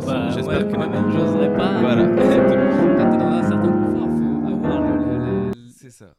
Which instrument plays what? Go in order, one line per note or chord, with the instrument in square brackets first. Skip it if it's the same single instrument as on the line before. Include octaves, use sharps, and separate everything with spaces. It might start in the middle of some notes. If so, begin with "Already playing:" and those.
Already playing: [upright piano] G1 D#3 C4
F2
C3
G#3
A1
G#2
E3
G#3 B3
C2
A#2 A3
F3
G#3 C4
C#4
C2 C4
C3 C#4
D4
F3
C#4
A#1 D#4
A#1
G#2
F3
D#2
D#2
D3
G3
E2 D4
D#4
E2 D4
B2
G3